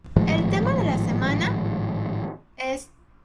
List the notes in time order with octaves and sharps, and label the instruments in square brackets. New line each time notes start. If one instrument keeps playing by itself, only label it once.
[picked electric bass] G#1 A2 F3 G#3